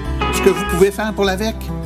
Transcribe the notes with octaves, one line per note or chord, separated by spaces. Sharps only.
F#3 B3 G#4
F#4
G#4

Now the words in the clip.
Ce que vous pouvez faire pour l'AVEC?